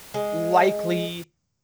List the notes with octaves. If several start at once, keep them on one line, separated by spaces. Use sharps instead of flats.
G#3